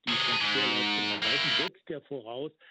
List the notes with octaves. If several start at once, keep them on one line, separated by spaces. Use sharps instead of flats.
C3 G#4
G#2
A#3 E4